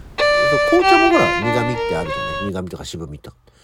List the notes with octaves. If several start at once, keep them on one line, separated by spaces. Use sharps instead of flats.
D5
G4
F4
D4
A#4
C#5